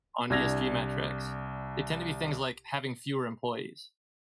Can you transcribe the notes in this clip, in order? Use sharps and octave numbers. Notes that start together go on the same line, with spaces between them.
C2 D4 G#6 A#6 F7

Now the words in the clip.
on ESG metrics, they tend to be things like having fewer employees.